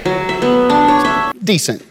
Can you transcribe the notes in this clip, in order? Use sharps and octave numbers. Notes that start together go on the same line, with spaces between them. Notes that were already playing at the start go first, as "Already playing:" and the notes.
F#3
E5
B3
D4
C#5
E5